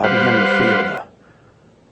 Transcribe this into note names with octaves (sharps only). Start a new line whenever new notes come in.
G3 B4 C5 F5 F#5